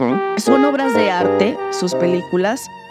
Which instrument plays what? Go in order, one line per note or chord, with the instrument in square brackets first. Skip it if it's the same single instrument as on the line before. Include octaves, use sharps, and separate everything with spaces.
[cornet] G4
[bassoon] A#2 [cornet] G#4
[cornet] A#4
[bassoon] G#2
[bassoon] G2 [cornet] G#4
[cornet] G4
[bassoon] C3 [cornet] D#4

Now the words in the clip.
Son obras de arte, sus películas,